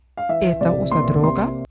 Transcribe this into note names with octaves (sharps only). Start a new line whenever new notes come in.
F5
E3 E5
C3 D5
A#3 C6
C3 C6